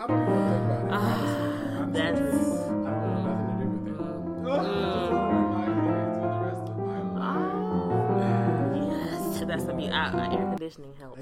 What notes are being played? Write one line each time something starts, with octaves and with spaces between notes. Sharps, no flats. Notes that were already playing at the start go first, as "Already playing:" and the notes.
A#2 D#4
G3
A#2
A#2
G3
A#2
A2 D4
F3 D4
D4
A2 C#4
F#3 C#4
E2 D4
E2 C#4
G#2 D4
F3
G#2
A2
F#3
A2
F#3
G#2
G#2
F3 E4
F2
E4
F2
F3 F#4
E2
F4
E2
G3 F4
G#2
G#2
A2 E4
D#4
F3 E4
A2
A2 F4
F3 F#4
A2
G3 G4
F#2
F#2
D#3 F#4
F#3
F2
A#2 F#4
G3
A#2
E3 F#4
C#4
G3
D4
E2
D#4
E3 E4
F4
G3 E4
E2
F3
F#2
F#2
B2 F4
G3 F#4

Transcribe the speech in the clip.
I don't even want to think about it. honestly, honestly, truly, I don't want nothing to do with it. mm. Oh, I just want to wear my hoodies for the rest of my life. Oh, yes, that's gonna be uh, air conditioning helps.